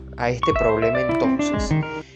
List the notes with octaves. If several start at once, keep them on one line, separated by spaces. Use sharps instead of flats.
C#6
E5
C5
E5
D5
E4
C4
D4
G#3
D#3
A#4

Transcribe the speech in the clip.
a este problema entonces?